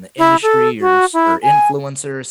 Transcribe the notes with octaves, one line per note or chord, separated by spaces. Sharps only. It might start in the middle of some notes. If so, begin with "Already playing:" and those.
E4
A4
F#4
E4
G#5